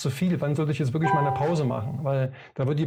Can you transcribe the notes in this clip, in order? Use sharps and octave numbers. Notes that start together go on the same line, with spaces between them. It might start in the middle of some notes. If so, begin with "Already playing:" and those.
G4 G5 B5